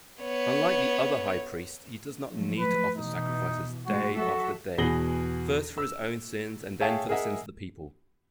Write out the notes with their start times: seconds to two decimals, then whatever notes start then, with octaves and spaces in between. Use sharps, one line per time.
0.21 B3 C#5
2.29 F3 F#3 A3
2.60 B4
2.97 B2 E3 D#4
3.86 A2 G#3 A3 F#4
4.16 F#3 F#4 A4 E5
4.78 E2 B2 G#4 A#6 F#7 G7
5.78 E6
6.81 G#4 C#5 E5 F5 G5 A5
7.09 G#4 A#4 D#5 E5 F#5 G#5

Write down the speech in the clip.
Unlike the other high priest, he does not need to offer sacrifices day after day, first for his own sins and then for the sins of the people.